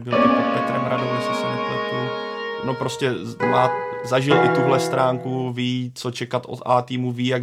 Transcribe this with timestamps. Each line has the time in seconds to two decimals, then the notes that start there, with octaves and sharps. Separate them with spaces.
0.12 A#2 G#3 A#3 B3 C#4 C#5 D5
0.99 A#4
3.40 G#4 B4
4.31 E3 F#4 F5